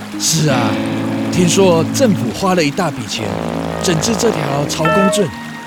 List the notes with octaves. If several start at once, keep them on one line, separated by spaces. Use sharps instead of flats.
A2 C4 C#4 E4
A1 E2
A4 D#5